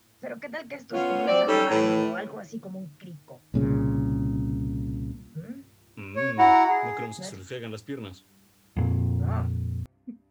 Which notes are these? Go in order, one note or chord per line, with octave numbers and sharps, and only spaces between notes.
B3 C#4 F4
F#3 C4 D5
G3 C#4 D#4 A4
A2 E3
C2 A#2 C#3
C#5
E4 F#4 F#5 A#5
G#4
F2 A#2